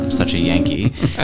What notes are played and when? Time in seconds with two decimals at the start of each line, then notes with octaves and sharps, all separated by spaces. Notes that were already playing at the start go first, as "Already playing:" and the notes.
Already playing: A#2 C4 C#4
0.13 C4
0.42 C#4
0.52 D4